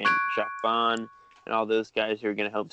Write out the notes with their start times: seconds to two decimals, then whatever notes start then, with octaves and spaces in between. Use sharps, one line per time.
0.05 C#6 F#6 G#6 D7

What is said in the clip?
and Jacque Vaughn and all those guys who are going to help